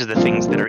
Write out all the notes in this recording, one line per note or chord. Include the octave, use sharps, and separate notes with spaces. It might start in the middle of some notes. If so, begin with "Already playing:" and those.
C2 A#2 F3 C4 F4
D3 G3 A#3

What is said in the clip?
are the things that are